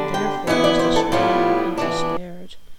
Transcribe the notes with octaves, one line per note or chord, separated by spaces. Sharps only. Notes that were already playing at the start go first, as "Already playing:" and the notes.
Already playing: D3 G3 D4
G5
E3 B3 E4 E5
D5
C5
A4
A2 G3 B3 E4 F4
E3 B3 D4